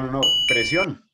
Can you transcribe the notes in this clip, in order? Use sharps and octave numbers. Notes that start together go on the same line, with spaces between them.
F#7
D7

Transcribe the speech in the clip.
no, no, presión.